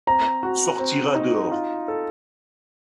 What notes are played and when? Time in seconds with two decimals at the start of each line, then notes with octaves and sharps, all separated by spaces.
0.07 C4 A#5
0.43 F#4
0.79 C4
1.15 D#4
1.51 F4
1.88 A4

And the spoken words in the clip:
sortira dehors.